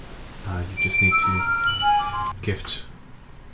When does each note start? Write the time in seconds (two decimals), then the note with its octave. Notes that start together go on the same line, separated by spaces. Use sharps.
0.77 D7
0.91 D7
1.11 E6
1.23 A#5
1.39 F6
1.54 F6
1.66 F#7
1.81 G#5
1.98 D6
2.13 C6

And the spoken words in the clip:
uh, you just need to gift